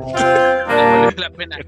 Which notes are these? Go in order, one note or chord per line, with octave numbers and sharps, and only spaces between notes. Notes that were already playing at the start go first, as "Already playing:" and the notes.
Already playing: C3
C4 F4
A#2 G3 A#3 D4